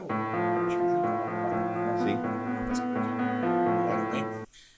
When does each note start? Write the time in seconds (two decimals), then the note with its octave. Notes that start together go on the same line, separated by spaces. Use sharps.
0.09 A2
0.33 F3
0.56 F3
0.80 F4
1.04 A2
1.27 F3
1.51 A2
1.75 F3
2.00 B3
2.24 A2
2.47 B3
2.71 B3
2.95 A2
3.19 B3
3.43 F3
3.66 A2
3.89 A2
4.13 A2